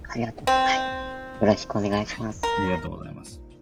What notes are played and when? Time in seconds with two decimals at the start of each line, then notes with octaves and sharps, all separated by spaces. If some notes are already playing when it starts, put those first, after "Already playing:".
0.47 C4
2.43 A#4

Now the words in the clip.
ありがとう。はい。よろしくお願いします。ありがとうございます。